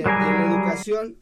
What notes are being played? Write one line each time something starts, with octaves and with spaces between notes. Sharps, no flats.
F#3 G3 G#4 A#4 G#5